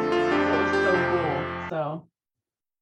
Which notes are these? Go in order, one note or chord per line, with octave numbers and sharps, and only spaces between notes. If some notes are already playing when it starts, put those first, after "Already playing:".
Already playing: F2 D3 F3 A3 C4 F4 A4
F4
F2 F3 D4 G4
G4
G4
F2 C3 F3